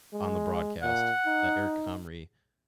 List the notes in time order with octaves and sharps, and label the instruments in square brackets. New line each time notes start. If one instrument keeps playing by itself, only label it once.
[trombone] G#3
[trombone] A#2 [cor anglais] F#5
[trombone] D#4